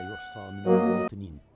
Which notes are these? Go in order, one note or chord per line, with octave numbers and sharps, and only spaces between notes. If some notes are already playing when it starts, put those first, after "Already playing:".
Already playing: F#5
F#3 A#3 D#5